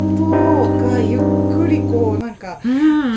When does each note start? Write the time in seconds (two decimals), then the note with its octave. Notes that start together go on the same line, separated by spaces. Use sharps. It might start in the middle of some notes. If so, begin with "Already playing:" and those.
Already playing: G2 G3 C4 D#4
0.31 G2 G3 C4 D#4
1.18 G2 G3 C4 D#4